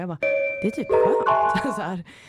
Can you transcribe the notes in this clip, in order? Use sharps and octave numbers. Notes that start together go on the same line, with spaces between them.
C#5 D#5 D7
G4 A4 B4 D#5 A#5
E5 G#5 A5 C6 C#6 F#6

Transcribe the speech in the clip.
Jag bara, det är typ skönt. så här,